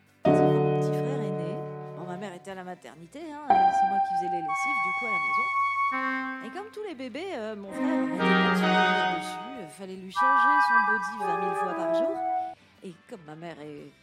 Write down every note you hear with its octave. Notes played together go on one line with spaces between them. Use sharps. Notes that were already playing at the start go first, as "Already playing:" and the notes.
D3 F#3 D#5
G5
C#6
C4
C4 D#4
F#3 D#4 G4 G#4 A#4
D#4 F#5
G#5 B5 D6 G6
G4 G#4 D5 G#5
E4 E5
F#5